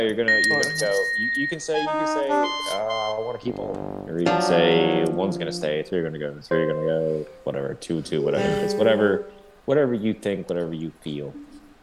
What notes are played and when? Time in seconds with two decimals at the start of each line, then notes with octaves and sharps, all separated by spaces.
0.28 A#6
1.74 G#5
1.86 D#4
2.29 D4
2.44 C6
2.89 C6
3.43 G1
4.26 F3 F#3 D4
6.51 C5
8.16 G#4
8.37 G3 G#4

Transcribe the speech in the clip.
You're gonna you're Four. gonna go. You, you can say you can say uh, I want to keep all of them, or you can say one's gonna stay, three are gonna go, three are gonna go, whatever, two, two, whatever. It's whatever, whatever you think, whatever you feel,